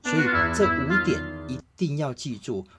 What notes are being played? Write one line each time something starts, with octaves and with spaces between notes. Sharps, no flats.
B3 D4
F#4
F4
E2 E4
E2 E4
D#3 F4